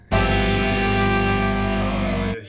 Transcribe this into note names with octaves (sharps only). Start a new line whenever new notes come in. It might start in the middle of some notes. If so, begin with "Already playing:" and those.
G#1 G2 F3 B3 G4 E5